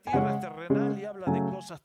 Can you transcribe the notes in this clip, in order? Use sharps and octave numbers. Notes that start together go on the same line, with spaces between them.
G#5
C#3 G#3 C#4 F#5
C#3 G#3 C#4
C#3 F#3 A3 G#5